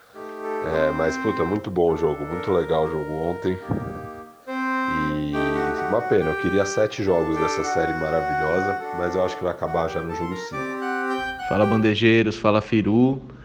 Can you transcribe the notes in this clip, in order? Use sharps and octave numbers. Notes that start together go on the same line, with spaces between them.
A3 D#4 G4
A4
C4 C5
D4 A4
A#4
A#3 D#4 G4
C4 C5
A3 D#4 G4 G5
F#4 F#5
F#4 F#5
F#4 F#5
G4 G5
D4 A4 A5
G4 G5
F#4 F#5
D4 F#4 A4
F#4 F#5
G4 G5
A4 A5
C6
A#4 A#5
C4 G4 D5 D6
F#5 F#6
G5 G6
F#5 F#6
G4 G5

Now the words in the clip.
É, mas, puta, muito bom o jogo, muito legal o jogo ontem. E uma pena, eu queria sete jogos dessa série maravilhosa, mas eu acho que vai acabar já no jogo 5. Fala bandejeiros, fala Firu,